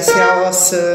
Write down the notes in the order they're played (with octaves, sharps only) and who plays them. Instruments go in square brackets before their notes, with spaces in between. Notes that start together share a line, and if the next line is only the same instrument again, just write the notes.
[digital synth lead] A#4